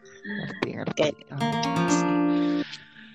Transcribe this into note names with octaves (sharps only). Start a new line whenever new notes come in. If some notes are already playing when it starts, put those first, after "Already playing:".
A#3
A#3
C#4
F3
D4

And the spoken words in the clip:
Ngerti ngerti. Kayak Oh.